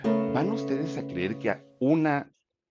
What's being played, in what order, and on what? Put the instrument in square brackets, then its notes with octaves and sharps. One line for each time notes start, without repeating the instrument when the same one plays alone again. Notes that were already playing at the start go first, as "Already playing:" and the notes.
[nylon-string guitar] C#3 A3 B3 A#4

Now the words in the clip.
¿Van ustedes a creer que a una,